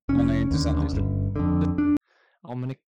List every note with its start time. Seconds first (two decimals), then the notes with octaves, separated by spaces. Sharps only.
0.09 F1 C#4
0.51 D#2 D3
0.93 G1
1.36 F2 D3
1.78 D4